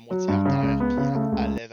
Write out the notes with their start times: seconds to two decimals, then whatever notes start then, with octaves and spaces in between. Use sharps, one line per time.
0.10 F#3
0.28 G2
0.45 C#3
0.63 C#2
0.80 B3
0.97 C#3
1.15 A3
1.32 C#2